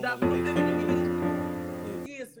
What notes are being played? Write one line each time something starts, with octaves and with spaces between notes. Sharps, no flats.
F2
F3 D4
F2
F3 D4